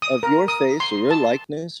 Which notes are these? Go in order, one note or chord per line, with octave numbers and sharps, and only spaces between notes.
D#6
A#4
D#6
C6
A5